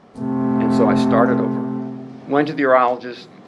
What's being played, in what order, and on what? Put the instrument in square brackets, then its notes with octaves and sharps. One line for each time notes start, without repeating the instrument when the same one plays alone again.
[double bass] C3 A3